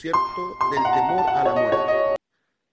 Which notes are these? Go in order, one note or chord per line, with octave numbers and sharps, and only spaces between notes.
C6
C6
A#5
F#5
A5
F#5
A5
F#5
C#5
D#5
C#5
D#5